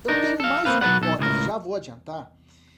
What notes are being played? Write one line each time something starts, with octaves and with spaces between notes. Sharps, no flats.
D4 D#4 A#4
A4 F5
A#3 C4 B4 F5
B1 F#3 A4 B4 F#5
B1 A4
C#2 A2 G#4 A#4